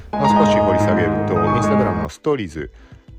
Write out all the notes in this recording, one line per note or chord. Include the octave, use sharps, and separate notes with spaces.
G#3 G#5
A#5
G#2
D#5 G#5
G#3
G#3
G#2
G#2
D#3
D#3
D#6
D#3 G#5 C#6
G#3
G#3